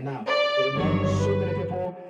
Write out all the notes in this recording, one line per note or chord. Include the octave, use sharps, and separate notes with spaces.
D5
G1 G2 D#3 F#3 C#5
B4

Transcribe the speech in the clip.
now. Amen. So many people